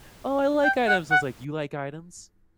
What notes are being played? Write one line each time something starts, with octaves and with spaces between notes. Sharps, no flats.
G5
F#5
F#5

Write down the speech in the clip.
oh i like items i was like you like items